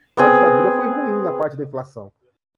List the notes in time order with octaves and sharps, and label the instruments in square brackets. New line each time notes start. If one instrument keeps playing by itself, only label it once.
[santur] B3 C4 G#4